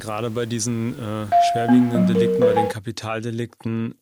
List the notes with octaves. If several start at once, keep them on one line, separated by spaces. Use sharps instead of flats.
F5
B3
F#3
A#4
B4
G#5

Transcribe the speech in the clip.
gerade bei diesen äh, schwerwiegenden Delikten, bei den Kapitaldelikten